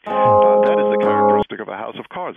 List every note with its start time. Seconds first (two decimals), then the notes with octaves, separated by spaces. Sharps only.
0.06 G#3 C4
1.03 G#2 C#4